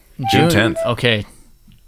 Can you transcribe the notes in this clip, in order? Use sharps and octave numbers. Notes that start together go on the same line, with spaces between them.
G5
E4
E5